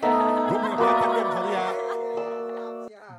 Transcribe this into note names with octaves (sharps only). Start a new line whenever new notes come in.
A3 B3 D#4 E5
A#3 F#4 B4 D5
C6
D5 E6